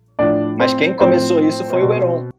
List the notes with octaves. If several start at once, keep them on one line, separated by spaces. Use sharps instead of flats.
A2 F3 D4 D5
C4 C5
A2 F3 C4 C5
B2